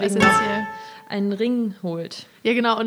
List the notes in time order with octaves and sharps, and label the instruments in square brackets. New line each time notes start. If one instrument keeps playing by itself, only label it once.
[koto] A4 C#5